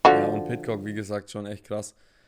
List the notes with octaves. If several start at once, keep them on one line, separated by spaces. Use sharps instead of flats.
D3 F3 F#4